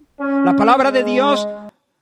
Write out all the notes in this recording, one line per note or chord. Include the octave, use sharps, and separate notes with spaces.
C#4
G#3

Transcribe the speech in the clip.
La palabra de Dios